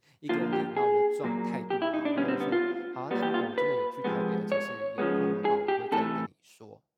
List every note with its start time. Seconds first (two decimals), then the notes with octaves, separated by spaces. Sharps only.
0.29 D3 F3 A#3 F4
0.53 G4
0.77 G#4
1.23 A#2 F#3 A#3
1.70 G4
1.82 E4
1.94 D#4
2.05 D4
2.16 D3 G3 B3 C#4
2.28 C4
2.40 B3
2.52 F4
3.11 A#2 G3 B3
3.22 G4
3.34 F4
3.58 B4
4.04 C3 F3 G#3 B3
4.52 C#5
4.98 C#3 F3 G#3 B3
5.45 G#4
5.68 G4
5.92 C3 E3 A3 A4